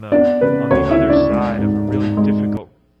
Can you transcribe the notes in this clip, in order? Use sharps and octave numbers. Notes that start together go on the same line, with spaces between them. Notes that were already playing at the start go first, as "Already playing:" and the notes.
B3 D4 D5
C#3 B4
D2 C#5
E4 E5
C#3
D4 D5
G#3
G#2
G#2
G#3